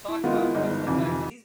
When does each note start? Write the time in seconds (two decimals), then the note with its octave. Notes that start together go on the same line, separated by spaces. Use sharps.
0.08 E4
0.24 D#3 G#3 B3 F4
0.39 E4
0.55 G1 D#4
0.86 F2 C3 E3